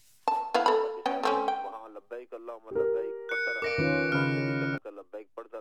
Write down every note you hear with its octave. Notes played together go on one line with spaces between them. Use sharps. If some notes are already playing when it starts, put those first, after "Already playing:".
A5
B3 E4 F5
A4 B5
B3 C#4 G5
A3 C4 C#4
G5
G4 A#4
F#6 C#7
A#4 D6 A#6 D7
D#3 C#4 F4 B4
C#3 B5 F6